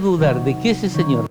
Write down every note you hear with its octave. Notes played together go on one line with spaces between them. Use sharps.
C3 D#3 F#3
D#3 A#3 C#4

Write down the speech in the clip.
dudar de que ese señor